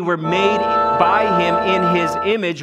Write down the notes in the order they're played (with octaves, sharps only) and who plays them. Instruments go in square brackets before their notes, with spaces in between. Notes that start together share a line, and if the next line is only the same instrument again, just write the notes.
[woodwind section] E2 A#2 A3 A5 E6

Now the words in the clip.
were made by him in his image,